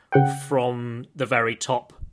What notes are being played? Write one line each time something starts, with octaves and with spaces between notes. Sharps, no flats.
C#3 F#5 G5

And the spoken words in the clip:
from the very top